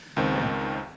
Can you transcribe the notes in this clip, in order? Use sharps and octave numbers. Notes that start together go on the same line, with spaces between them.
C#2 D#3 C4